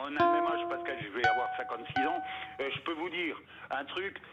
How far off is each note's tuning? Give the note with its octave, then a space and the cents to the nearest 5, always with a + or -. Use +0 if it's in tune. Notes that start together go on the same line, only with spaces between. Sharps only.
F4 -20
F#5 +15
F#5 +35